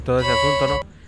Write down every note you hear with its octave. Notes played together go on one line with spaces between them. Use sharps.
C#5 B5